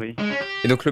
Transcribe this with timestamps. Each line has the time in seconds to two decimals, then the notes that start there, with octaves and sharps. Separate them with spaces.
0.19 G#3
0.30 C#4
0.41 G4